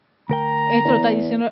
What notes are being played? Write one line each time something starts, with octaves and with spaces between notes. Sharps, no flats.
D2 A#4 G5 A#5
E2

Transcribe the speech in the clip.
Esto lo está diciendo